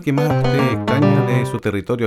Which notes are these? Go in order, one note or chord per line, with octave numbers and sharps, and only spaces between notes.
B3
C3 C4
B3
C3 A#3
G#2
A2 A3
A#2 G3
B2
C3